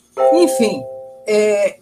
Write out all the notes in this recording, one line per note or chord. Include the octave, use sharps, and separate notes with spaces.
G4 A#4 C5 E5 G5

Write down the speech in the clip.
Enfim, é,